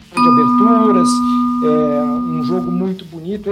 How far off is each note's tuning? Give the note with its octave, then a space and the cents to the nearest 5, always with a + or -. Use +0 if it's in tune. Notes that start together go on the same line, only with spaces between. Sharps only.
B3 -10 D#6 -40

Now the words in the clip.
de aberturas, é um jogo muito bonito.